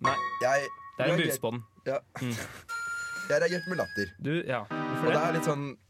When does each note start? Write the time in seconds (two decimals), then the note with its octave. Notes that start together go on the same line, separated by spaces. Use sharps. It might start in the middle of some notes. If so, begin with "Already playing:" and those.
0.05 C#6 A#6
2.69 F6
3.50 G#6
4.71 D3 D#3 B3 D#4 G4